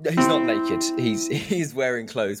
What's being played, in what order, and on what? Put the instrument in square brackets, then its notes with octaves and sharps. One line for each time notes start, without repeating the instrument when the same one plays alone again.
[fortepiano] C4 [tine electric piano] E4